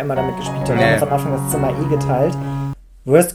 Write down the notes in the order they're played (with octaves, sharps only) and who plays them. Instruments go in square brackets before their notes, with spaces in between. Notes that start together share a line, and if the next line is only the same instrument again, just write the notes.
[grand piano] F#3 F#5 A#5
C#3
D#5 G#5
F#3
C#5 F#5
F#3
C#3 G#4
F#3
C#2 F#4
C#3
C#3 G#4
C#3
C#3